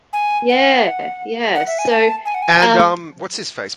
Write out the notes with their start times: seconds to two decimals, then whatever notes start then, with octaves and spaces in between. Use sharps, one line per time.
0.13 G#5
0.49 F#5
1.55 F#5
1.67 E5
1.79 G#5
1.90 A5
2.25 G#5
2.34 F#5
2.42 G#5